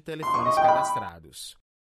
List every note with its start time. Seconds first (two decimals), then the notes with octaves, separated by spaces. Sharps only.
0.23 C6
0.34 C#6
0.46 D#5
0.57 G5
0.68 B5